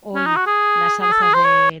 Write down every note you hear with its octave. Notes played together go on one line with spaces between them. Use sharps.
C#4
D#4
F#4
G#4
G#4
A4
G#4
C5
C#5